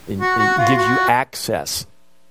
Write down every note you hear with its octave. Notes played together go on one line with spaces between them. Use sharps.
F#4
F#4
F4
F#4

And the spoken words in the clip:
and it gives you access